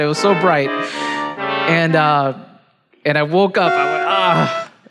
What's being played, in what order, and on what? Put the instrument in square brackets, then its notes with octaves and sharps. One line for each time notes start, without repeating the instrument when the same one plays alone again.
[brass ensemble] G#1 D#3 G#3 D#4 A4
D4 E4 G#4 C5 D5 D#5
D2 D4 D5 A#5
C#3 G3 A3
C4
[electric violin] F#4 F5
E5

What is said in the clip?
It was so bright. And, uh, and I woke up, I was like, ah,